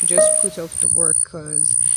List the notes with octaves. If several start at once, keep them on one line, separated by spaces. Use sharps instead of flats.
D#5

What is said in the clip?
We just put off the work because